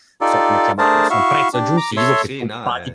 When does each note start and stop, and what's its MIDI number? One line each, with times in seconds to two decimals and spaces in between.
0.21 0.72 63
0.21 0.72 65
0.21 0.72 67
0.21 0.72 69
0.21 0.72 74
0.79 1.08 57
0.79 1.08 62
0.79 1.08 68
0.79 1.08 70
0.79 1.08 72
0.79 1.08 81
1.10 1.48 64
1.10 1.48 66
1.10 1.48 76
1.10 1.48 77
1.10 1.48 85
1.54 1.76 62
1.54 1.76 67
1.77 1.90 82
1.77 1.90 86
1.97 2.22 69
1.97 2.22 73
1.97 2.22 76
1.97 2.22 84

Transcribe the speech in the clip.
so come chiamarlo, insomma, un prezzo aggiuntivo sì, che sì, tu no, paghi eh.